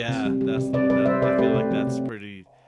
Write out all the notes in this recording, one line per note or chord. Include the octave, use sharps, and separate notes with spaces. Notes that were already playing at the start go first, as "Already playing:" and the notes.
C3
G3
G3
C3
C3 B4 D5
G3 B4 D5
G3 C5 E5
C3 B4 D5
A3 G4 B4
C3
F#3
C3